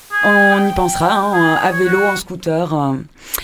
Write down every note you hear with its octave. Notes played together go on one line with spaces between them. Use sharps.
G#4
G5
G#4
C#5
F#4